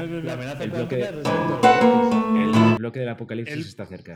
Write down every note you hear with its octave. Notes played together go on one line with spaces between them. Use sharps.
F2 G#2 D3 E3
C4 A4 B4 F#5
A#3
A3
A2 D#3 F3 E4